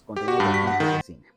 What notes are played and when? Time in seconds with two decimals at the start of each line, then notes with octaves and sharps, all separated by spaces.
0.16 G4
0.28 F#4
0.40 G2
0.54 B6
0.67 F#5
0.80 D#3